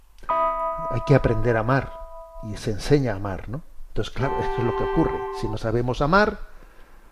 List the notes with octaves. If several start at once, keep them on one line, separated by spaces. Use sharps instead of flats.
E5 B5 D#6
G4 F#5 A5 C6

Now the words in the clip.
Hay que aprender a amar y se enseña a amar, ¿no? Entonces, claro, eso es lo que ocurre. Si no sabemos amar,